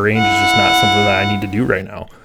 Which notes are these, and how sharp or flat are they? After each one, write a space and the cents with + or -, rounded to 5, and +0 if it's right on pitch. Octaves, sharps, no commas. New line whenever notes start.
E4 +10 F#5 -20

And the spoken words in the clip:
range is just not something that I need to do right now.